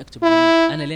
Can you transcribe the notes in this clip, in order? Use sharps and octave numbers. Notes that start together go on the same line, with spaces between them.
E4